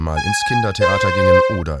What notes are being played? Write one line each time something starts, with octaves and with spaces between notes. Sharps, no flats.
G#5
C5